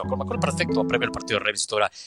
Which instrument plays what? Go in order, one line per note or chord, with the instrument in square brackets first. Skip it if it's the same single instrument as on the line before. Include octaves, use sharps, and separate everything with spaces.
[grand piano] F#2 [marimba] G3
[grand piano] E3 [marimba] F#3
[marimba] C4 [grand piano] A4
[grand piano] E4